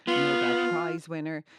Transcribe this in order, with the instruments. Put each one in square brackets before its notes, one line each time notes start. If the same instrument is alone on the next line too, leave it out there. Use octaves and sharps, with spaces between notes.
[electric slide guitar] B3 [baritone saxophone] F4